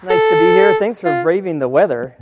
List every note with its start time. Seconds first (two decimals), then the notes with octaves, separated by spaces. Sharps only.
0.10 A4
1.05 F4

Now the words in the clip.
Nice to be here. Thanks for braving the weather.